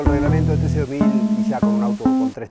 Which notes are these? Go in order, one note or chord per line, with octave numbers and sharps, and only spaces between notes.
D#1 G#1 D2 D4
E2 B2 E3
G#3 A3
G#3
C4